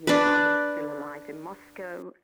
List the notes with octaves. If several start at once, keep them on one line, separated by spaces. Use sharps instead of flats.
D4 B4